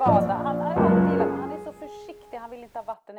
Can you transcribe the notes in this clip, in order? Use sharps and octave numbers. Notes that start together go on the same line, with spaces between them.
A#1 D5
C#2 F#2 G#3 A#3
G#4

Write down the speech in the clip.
bada, han har alltid gillat men han är så försiktig, han vill inte ha vatten